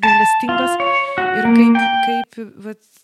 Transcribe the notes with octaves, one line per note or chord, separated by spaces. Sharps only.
A5
F4
C#5
F#4
A#3
G5